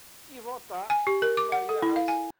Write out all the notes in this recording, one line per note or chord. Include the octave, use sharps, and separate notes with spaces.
G#5
G4
A#4
D6
F#5
A4
E4
F5
G#5